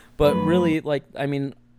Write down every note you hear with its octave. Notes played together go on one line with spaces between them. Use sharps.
F#2 F3 A3 B4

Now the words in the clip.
But really, like, I mean,